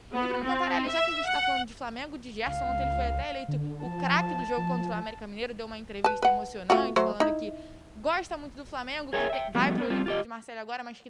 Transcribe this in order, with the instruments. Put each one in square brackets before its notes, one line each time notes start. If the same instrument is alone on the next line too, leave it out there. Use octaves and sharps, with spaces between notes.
[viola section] B3
C4
E5
F#5
[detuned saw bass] C#2 [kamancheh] F5
[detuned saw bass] D3
[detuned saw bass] F3 [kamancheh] A5
[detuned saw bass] F3
[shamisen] B4 A5
B4 F#5
A3 F4 F#4
F#3 A3 C5
D#4 E4
[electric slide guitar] G#4 A#4 C#5 E5 G5 G#5
E5 G5
F3 G3 A3 B3 F#4
B3 A#4
G3 C4 F4
F4 G4 D#5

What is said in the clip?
E Bruno Cantarelli, já que a gente está falando de Flamengo, de Gerson, ontem ele foi até eleito o craque do jogo contra o América Mineiro, deu uma entrevista emocionante, falando que gosta muito do Flamengo, que tem, vai para o Olympique de Marseille agora, mas que